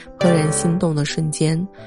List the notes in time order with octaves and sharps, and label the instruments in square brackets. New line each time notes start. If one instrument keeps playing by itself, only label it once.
[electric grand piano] C#2 A4 [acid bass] C#3 [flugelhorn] G4 [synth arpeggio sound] D5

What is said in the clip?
怦然心动的瞬间，